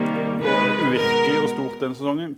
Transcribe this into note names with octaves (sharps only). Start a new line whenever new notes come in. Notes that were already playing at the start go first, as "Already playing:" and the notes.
Already playing: C3 D#3 G3 A#3
C3 D#3 G#3 B4
B2 G#3 B3 A#4